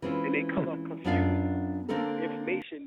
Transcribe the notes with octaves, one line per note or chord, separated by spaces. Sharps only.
E3 G#3 C4 C#4 F4
F#2 B3 D4 F4 D5 F5
D3 A#3 C4 D4 A4 A#4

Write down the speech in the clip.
and they come up confused about information